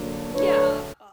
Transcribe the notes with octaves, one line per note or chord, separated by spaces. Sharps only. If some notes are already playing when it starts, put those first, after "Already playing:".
Already playing: D3 F#3 A#3 D4
D3 F#3 A3 D4 B4 C#5